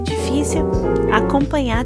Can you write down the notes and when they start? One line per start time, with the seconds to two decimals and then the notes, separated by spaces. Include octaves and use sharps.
0.17 A#2 F3 G#3 C#4 F#4
0.49 C3 D#3 F#3 C#4
0.82 C3 F3 A#3 F4 G#4
1.15 F#3 C#4 F4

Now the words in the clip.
difícil acompanhar